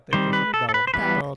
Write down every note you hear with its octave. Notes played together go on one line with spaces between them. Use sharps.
D#3 G3 C4 C5
B4
A4
A4
B4
C5
E3 G3 B3 B4